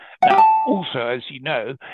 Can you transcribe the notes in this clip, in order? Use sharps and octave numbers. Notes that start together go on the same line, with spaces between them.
F#5
G4
A5